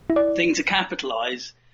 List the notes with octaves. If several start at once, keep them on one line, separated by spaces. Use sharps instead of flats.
E4
D5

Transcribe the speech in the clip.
thing to capitalise,